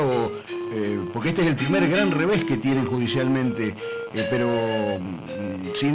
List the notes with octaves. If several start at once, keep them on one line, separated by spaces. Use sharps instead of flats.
G#4
F4
F4
E4
C#4
C#4
E4
G4
F4
A#4
A#4
C#5
C5
G#4